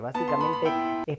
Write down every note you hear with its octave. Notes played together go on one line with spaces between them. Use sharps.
B3 A5
C6
B3 B5
B5
E4 G5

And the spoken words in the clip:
Básicamente es